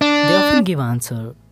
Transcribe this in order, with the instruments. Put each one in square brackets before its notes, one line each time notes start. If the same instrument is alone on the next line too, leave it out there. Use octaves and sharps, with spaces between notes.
[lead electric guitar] D4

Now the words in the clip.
they often give answer